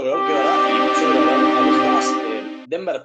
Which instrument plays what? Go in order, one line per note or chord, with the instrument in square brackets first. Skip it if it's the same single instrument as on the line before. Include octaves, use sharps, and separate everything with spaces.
[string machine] C4 D4 D#4 [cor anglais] G4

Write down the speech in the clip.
creo que es verdad, y yo quiero hablar una cosita más. Eh, Denver